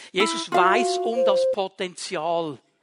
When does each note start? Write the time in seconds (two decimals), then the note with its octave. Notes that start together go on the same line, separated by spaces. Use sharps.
0.20 E4
0.52 F4 F#4 F5
1.15 C5